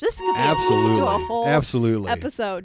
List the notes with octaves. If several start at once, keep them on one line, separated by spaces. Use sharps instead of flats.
F#4 A#5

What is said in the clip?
This could be absolutely a, we could do a whole absolutely episode.